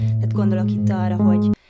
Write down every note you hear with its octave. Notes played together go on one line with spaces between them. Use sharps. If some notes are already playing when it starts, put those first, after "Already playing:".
Already playing: A2
G#3
G#2
G#3